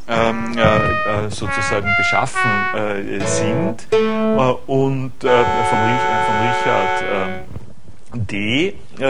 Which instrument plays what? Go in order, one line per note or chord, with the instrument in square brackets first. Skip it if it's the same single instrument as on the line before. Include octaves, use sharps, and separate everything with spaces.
[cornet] G3
D#5
C#4
F5
F#4
[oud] F#2 A2 E3
A3 A4
[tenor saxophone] F#3 [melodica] A4 F#5